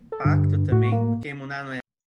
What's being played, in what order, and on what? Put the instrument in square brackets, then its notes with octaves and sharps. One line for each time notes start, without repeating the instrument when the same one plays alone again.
[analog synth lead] A4
[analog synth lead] G2 [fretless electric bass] D3
[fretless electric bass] A2 [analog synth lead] F#4
[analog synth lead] A#3